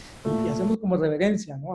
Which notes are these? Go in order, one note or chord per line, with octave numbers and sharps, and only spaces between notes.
A#2 A3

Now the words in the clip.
y, y hacemos como reverencia, ¿no?